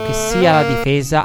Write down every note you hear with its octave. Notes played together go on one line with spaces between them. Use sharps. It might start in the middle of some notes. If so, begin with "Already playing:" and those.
Already playing: A3
A#3
C4
A#3